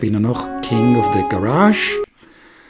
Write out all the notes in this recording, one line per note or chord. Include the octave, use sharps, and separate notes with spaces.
B3
C#4 F#4
D4 G#4
D4
C#4
D4
F#4
G#4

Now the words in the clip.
bin ja noch King of the Garage.